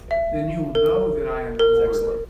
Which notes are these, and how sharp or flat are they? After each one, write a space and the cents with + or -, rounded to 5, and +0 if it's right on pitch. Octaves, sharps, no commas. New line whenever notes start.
E5 +25
A#4 -40
A#4 -30